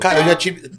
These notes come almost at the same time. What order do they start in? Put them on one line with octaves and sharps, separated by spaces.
D#4 G4 A3 G#4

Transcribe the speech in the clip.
Cara, eu já tive.